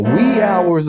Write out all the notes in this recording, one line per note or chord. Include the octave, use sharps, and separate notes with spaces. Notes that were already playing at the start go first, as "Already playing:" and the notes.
G#2 C3 D#3 F3 F#3 A3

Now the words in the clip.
wee hours